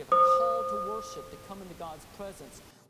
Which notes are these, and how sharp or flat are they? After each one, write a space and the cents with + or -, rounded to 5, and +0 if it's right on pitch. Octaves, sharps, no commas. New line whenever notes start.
C5 +0 D#6 -30